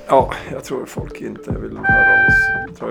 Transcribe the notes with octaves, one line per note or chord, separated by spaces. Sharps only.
G5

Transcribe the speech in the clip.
Ja, jag tror folk inte vill höra oss dra